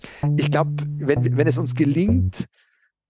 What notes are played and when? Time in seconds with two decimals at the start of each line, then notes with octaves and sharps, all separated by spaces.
0.23 D3
1.16 B2
2.08 F#2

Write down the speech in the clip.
ich glaube, wenn, wenn es uns gelingt,